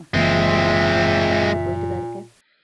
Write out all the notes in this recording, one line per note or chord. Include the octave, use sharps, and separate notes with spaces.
F#1 A#2 E3 G#3 A#3 C4 E5